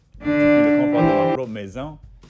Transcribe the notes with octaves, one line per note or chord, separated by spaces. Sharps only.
D3 D4
E3 G4 C5